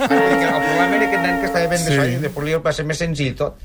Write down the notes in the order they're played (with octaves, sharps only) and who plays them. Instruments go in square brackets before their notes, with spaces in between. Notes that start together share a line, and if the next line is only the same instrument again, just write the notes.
[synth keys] C#4 A4 [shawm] A#4 [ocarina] F5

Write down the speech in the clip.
Que el problema era aquest nen que estava ben de sí. i després li va ser més senzill tot.